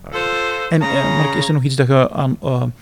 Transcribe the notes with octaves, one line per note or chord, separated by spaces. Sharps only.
F4 A4 C5
C#3 A#5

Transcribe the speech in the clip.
arm. En Mark, is er nog iets dat je aan,